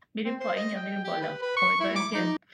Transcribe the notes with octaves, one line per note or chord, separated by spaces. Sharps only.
C4
C5
D#5
G5
G4
B4
B4
C#6
E4
D6
D#4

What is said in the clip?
میریم پایین یا میریم بالا؟ امیدواریم که